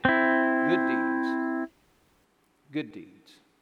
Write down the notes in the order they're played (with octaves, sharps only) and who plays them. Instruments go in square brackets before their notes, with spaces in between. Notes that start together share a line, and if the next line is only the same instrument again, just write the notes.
[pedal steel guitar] C4 E4